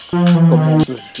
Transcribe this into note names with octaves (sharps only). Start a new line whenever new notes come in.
F3
E3
D#3